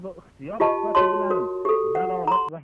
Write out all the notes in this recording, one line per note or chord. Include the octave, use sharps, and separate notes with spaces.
F4 G4 D#5 A5
F#4 C#5 A5 C6
F#4 A#4
G4 A4
F#5
A#5 C6